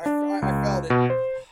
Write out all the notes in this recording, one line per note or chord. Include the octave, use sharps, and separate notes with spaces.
D4
C#2
B2
C5